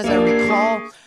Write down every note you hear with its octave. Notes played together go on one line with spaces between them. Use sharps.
A#3 D4 G4 A#4
G#6 C7
G#4 C#6 D#6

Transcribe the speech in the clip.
as I recall